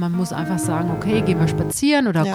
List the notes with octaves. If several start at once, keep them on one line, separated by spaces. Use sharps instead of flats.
A#3
D#4
A#2
G#1
G#1
D#3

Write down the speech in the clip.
man muss einfach sagen, okay, gehen wir spazieren oder ja.